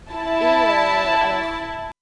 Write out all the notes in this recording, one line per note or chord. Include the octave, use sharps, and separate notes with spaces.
E4 A5